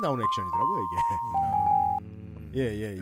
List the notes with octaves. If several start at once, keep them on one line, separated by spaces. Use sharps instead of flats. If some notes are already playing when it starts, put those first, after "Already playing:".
Already playing: D6
C6
A#5
C6
A#5
G5
G#5
G#5
G5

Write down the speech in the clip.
나오는 액션이더라고요. 이게. 예예